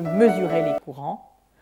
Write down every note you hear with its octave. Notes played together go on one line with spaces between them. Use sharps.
D4 E5
A3 F#5
D4 E5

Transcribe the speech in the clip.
mesurer les courants,